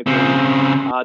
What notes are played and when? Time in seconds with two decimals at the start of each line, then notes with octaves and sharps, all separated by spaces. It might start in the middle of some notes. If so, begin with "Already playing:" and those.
0.07 C#3 C4